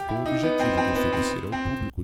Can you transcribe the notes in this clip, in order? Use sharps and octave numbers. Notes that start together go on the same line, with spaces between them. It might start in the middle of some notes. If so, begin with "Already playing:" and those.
Already playing: G4
E4
D#4
B3
C4
C4
B3
C4
C4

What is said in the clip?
com o objetivo de oferecer ao público